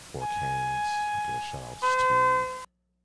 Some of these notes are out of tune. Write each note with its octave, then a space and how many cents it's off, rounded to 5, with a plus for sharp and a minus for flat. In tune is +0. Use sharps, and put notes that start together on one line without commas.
G#5 +10
C5 -35